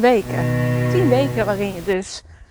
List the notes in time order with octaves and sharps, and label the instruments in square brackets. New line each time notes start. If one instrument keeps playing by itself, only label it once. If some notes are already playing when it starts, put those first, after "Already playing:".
[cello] B2 D#3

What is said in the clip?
weken. 10 weken waarin je dus